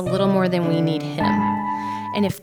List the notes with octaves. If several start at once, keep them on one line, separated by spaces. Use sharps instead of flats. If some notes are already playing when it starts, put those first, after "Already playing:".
C3 D#3 F3 D5 D#5
D3 D4
G#2 G#3 D4 A5 B5